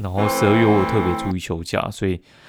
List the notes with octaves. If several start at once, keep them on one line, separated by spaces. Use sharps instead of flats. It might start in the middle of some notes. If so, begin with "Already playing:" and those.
E3 A3 C4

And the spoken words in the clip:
然后十二月我特别注意休假，所以